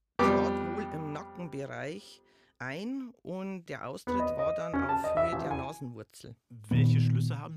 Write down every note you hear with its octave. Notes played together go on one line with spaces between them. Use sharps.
F2 G3 B3 G4 D6
B3
D#5
D#5
C#4
A5
D#5
E5
A1
G#5
A#2 D#3 B3